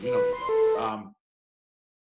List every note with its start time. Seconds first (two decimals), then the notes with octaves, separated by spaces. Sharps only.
0.02 B4
0.33 C6
0.49 A4
0.75 D#5